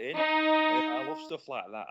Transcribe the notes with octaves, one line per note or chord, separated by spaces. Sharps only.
D#4